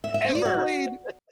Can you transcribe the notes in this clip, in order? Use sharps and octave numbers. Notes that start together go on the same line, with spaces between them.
E5
E5
C5
D5
F#4